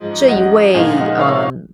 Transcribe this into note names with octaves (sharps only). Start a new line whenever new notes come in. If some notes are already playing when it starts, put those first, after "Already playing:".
Already playing: G#2 F3 G#3 D#5
D#5 F#5
A#2 F3 G#3 D#4 F5 G#5
D#5 F#5
C#5 F5